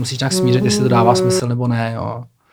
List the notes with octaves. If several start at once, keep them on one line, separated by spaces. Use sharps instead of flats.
F#3
G#3
F#3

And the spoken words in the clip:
musíš nějak smířit, jestli to dává smysl nebo ne, jo.